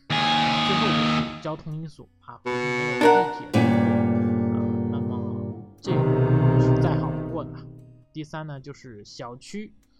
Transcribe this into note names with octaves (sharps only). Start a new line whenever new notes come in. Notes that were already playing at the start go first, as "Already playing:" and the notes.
D#2 G#4
B2
D4 A#4 F#5
D2 G2 A#2 C#4
B1 C3 D#3